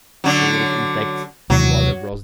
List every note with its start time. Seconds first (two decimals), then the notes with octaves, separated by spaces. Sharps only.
0.24 D3 F#3
1.50 D#2 C3 E3 F#3